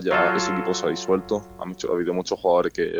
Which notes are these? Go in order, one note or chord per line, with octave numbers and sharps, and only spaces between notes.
F#3 F4 A4